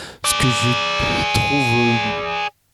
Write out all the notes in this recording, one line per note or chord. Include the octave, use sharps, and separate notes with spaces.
G#4 D5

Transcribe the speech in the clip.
ce que je trouve euh,